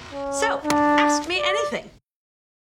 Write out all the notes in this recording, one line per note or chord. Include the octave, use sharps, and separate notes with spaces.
C#4
D4
D5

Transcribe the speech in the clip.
So, ask me anything.